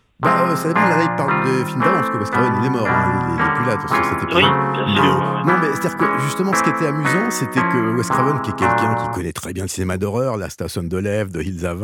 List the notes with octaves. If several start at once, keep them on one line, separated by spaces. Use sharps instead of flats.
C3 F3 G#3 C4
A#2 F3 A#3 D4 F4
D#3 G3 C4 F4
E3 A3 C4
B2 G3 B3
B2 G3 A#3 D4
D3 G3 A#3 C#4
C3 E3 G#3 C#4 F4
C#3 F#3 A3 C4
C#3 F3 G#3
E3 G3 B3 E4
E3 G#3 C#4
E3 A3 C4 E4
F#3 B3 D#4
F3 A#3 C#4 E4
C3 E3 G#3
A#2 F#3 A3 D4